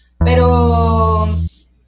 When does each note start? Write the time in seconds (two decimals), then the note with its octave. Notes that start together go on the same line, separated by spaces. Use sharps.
0.21 E2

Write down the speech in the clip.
Pero